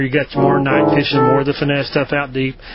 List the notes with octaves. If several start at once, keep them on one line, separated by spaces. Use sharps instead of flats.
D#2 A#2 F#3 A#3 C#4 D4
G#2 D3 E3
D#3 C#4 A4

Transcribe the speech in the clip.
You got more night fishing, more of the finesse stuff out deep.